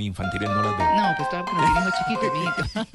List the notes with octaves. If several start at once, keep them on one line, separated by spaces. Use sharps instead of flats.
F5
D5
G#4
D#4
G5
C5
C6
A#4
F5
F#5
C5
F5